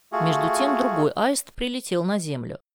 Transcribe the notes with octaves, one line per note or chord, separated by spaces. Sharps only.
A3 F4 F#4 G#4